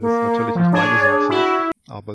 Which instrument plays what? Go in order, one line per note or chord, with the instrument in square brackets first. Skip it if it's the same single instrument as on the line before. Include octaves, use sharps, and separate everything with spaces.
[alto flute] A#3
[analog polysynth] F3
[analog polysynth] D4 G#4 [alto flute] C#5
[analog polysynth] E4 [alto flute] F#4